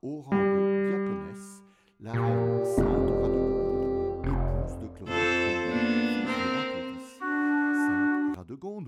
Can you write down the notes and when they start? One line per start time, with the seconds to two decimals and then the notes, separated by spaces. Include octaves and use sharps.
0.32 G3
2.14 A#2 G4
2.77 E1 F2
4.24 F1
5.08 F2 A4 C5
5.66 A#3 B3 D4
6.24 C4 A#4
7.21 D4 F#4